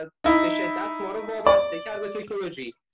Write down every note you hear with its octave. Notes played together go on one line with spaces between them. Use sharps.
D#4 E4
D5